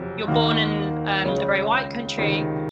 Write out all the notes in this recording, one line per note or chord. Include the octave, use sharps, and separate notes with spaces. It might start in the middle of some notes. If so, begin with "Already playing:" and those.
Already playing: F#1 F2 C3 F#3
D#2 D#3 A#3 D#4 F#4
C#2 C#3 G#3 C#4
C#2 C3 D#3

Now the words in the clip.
you're born in um, a very white country,